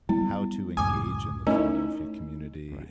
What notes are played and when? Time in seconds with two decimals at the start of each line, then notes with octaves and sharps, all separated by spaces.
0.09 F#3 G3 B3 E4
0.77 C#2 F#2 A2 G#5 D6 D#6
1.47 A3 C#4 D#4 E4 A#4